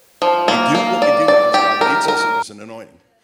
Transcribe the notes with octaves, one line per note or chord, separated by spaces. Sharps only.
F3
A#3
A#3
D5
D5
G4
A#4
A#4